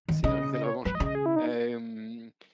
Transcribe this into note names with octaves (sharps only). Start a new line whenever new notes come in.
D#3
C#3 D#5
D#5
C#5
F#3 B4
D#5
C#3
D#5
G#4
E4
D#4